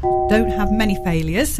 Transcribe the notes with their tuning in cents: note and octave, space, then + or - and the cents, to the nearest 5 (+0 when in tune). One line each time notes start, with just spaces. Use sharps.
F#4 -40 D#5 +15 G5 -40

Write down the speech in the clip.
don't have many failures.